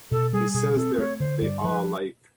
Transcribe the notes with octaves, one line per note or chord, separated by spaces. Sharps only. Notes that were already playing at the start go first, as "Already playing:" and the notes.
B2 A4
G3 G#4
B2 G#4
C4 A4
A3 C#5
D3 C5
G2 D5
F3 B4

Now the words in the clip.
He says they're, they are like